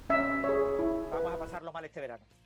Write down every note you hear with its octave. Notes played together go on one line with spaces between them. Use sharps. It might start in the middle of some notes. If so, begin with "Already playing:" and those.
C#4 E5
G#4 C#5
E4
B4